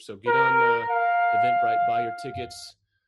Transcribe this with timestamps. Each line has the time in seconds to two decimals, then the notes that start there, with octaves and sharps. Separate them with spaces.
0.27 A#4
0.90 F5